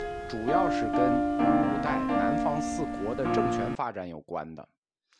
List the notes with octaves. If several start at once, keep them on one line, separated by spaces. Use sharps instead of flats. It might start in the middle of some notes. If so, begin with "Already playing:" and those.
Already playing: F4 G#4
D4 F4
D4 F4
C3 D#3 A#3 D4
A#3
C4
A#3 D4
A#2 F3